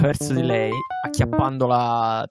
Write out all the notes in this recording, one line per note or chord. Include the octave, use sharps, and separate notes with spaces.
D3
E3
G4
C6
F#5
D4
A#2
D#4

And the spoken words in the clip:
verso di lei, acchiappandola